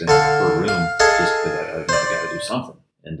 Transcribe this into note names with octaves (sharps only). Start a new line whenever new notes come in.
D3 A4 F5
F5
G#4 A4 D#5 F5
C5 D5